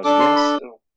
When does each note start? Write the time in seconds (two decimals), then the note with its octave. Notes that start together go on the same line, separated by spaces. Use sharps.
0.04 D4 A4 D6
0.20 C6
0.36 B5